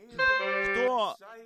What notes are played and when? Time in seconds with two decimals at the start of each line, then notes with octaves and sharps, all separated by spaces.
0.19 C5
0.40 G3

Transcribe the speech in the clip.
кто